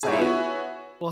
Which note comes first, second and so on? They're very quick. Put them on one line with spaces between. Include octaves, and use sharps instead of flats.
G#4 C#5 E4 B3 F#4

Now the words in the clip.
that. it. We'll